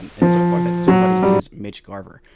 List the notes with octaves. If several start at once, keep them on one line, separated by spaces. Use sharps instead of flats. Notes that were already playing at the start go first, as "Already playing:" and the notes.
F3
F#3
G3